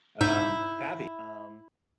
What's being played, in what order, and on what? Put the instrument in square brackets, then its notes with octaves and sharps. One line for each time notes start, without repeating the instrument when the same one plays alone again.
[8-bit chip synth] G#2 D#4 G6 [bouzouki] E4